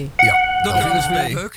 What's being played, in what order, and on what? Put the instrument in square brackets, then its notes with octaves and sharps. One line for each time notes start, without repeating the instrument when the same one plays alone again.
[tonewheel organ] F#5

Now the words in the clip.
Ja, P. leuk.